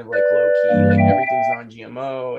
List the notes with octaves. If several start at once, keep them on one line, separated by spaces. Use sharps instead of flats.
B4 D5
G2 E3 G3 A#3
E5 G5
E5 G5